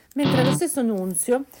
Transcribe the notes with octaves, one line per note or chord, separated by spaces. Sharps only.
D3 F#3
C#3 E3
D3 F#3